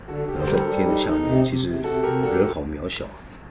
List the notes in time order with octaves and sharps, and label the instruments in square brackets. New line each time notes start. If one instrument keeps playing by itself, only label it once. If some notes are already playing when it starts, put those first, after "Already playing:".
[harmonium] D3 [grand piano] F#4 A4
[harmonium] D3 [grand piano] G4
[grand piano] C5
[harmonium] G3 [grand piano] G4 A#4
[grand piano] A4
[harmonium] G3 [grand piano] G4
[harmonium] D#4
D#4
C3
C3
C3
[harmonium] C3 [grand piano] F#4 A4
[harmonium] C3 [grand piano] G4 A#4
[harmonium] D4 [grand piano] F#4 A4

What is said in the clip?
然后在天的下面，其实人好渺小，